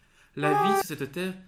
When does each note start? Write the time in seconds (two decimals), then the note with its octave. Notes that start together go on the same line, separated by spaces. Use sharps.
0.42 G4
0.52 G#4
0.61 G4